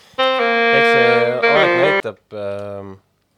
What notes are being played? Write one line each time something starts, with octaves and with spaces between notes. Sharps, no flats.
C4
A#3
A#3
G3
F3
G3